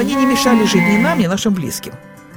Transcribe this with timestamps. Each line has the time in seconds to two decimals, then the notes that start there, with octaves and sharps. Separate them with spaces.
0.11 C#4
0.44 A#3
0.73 F3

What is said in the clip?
они не мешали жить ни нам, ни нашим близким